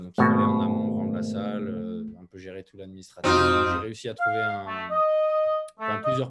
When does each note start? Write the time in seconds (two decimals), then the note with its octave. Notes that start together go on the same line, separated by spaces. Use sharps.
0.18 G#1 B2 A3 F#4
3.24 F2 C4 D#4 F4 F#4 D#6
4.19 F5
4.66 A3
4.90 D#5
5.79 A3
6.03 D#5